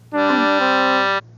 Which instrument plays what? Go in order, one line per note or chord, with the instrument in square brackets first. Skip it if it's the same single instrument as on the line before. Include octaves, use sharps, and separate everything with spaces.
[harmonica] G3 [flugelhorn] D4
[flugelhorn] C4